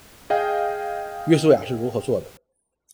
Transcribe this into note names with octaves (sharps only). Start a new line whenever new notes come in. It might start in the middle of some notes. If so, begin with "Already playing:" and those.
G#4 D#5 F5 G5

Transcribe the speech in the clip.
约书亚是如何做的。